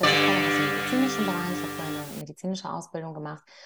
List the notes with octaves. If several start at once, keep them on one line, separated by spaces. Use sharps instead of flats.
G2 D3 D5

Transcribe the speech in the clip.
dass ich komme aus dem medizinischen Bereich, ich habe vorher eine medizinische Ausbildung gemacht